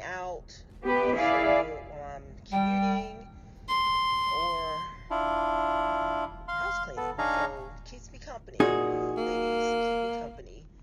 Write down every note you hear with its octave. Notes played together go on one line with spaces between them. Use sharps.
B3 G4 B4
E4 G#4 D5 F5
G3 G5
C6
D4 E4 F4
F5 C6
B3 A4
D4 D#4 G#4 C#5 F5 A#5
A#2 D#4 F#4 G#4
A#3